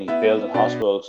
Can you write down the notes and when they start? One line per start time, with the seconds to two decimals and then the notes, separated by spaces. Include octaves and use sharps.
0.08 B3 E4 E5
0.54 B2 D4 D5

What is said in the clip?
He's building hospitals.